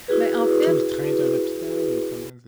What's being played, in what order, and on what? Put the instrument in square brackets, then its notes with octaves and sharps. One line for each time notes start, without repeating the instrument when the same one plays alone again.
[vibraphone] E4 F#4 G#4 B4